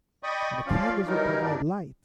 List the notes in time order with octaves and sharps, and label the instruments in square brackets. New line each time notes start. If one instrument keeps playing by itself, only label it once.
[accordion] D5 D#5 G5 B5 C#6 D#6
F3 C#4 F4 D5 F5
E3 F#3 G3 D#4 A#4
E2 G2 D4 D5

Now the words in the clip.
and the candles would provide light.